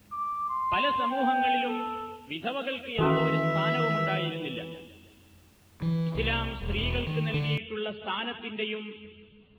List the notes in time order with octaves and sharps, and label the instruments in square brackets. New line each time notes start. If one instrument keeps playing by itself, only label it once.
[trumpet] D6
C6
G5
A4
[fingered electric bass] D#3 [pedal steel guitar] E3 [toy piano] C#4 F#4 A4 [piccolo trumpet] E5
[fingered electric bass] E3
C2
E1
E1
D#3
D3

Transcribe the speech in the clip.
പല സമൂഹങ്ങളിലും വിധവകൾക്ക് യാതൊരു സ്ഥാനവും ഉണ്ടായിരുന്നില്ല ഇസ്ലാം സ്ത്രീകൾക്ക് നൽകിയിട്ടുള്ള സ്ഥാനത്തിന്റെയും